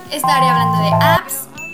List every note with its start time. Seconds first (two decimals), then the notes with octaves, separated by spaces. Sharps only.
0.24 E3 G5 C6
0.40 E3
0.57 A2
0.75 E3
0.91 A2 E5 A5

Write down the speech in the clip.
Estaré hablando de apps,